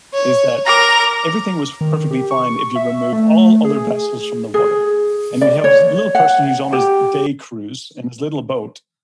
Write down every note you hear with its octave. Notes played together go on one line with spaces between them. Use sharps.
C#5
A#4 A#5 D6 A#6
D#3
G4
C#6
E5
A3
G#4
G#4
D5
C#5
F#5
G4